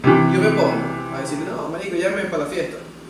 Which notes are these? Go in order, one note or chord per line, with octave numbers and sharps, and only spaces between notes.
C3 E3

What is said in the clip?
yo me pongo a decirle, no, marico, llámeme para la fiesta.